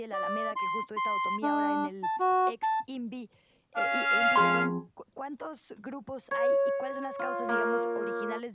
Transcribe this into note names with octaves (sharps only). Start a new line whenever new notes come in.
D5
C6
C6
D4
A5
F#4
A5
C#4 F5
F2 G#4 C6
C#5
F4
A#3